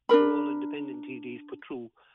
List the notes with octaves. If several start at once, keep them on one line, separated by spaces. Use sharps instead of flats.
D4 D#4 A#4 B5